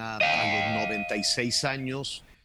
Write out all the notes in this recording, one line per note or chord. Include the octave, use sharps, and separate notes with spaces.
D#5 F5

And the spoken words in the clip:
a los 96 años,